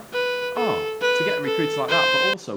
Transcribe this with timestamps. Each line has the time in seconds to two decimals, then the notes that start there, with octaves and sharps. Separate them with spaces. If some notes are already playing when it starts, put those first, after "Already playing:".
0.13 B4
0.57 A4
1.01 B4
1.45 A4
1.89 C5